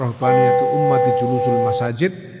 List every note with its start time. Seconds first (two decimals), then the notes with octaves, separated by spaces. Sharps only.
0.22 B4 G5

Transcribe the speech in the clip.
rohbaniyatu ummati julusul masajid